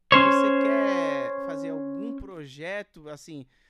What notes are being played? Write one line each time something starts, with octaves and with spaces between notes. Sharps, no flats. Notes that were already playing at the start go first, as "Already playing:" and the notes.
C#4 C5 C#5